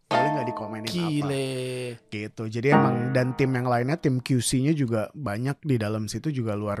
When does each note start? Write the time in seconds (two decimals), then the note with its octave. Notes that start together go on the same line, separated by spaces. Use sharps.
0.11 A3 D#4 D#5 F5 A5
2.72 G#2 D#3 G5 A#5 C#6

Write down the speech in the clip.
Boleh nggak dikomenin apa? Gile. Gitu. Jadi emang dan tim yang lainnya tim QC-nya juga banyak di dalam situ juga luar